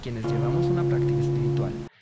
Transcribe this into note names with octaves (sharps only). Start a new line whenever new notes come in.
A2 C#3 F4